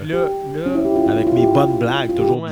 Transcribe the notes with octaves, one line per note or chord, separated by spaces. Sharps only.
G4
C#4
E4
G4
F4
C#4
E4
F4
G4
F4
G4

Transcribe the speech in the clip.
puis là, là, Avec mes bonnes blagues, toujours Ouais.